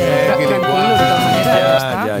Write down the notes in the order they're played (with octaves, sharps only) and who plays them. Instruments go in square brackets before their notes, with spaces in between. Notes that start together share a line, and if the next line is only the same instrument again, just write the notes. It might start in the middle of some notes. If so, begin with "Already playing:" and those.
Already playing: [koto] C4 [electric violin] C5
[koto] F#3
A3
C3
[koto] G4 [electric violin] F#5
[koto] A3
C4
B2
[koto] F#4 [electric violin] E5
[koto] F#3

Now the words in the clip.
Eh, Tra- Guilicuá. Tranquilos, de todas maneras, ya, Ya, está.